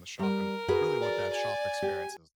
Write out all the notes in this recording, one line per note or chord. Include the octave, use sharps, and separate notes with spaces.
G3 A#4
F#4 G#4 B4
D5
G#5
G4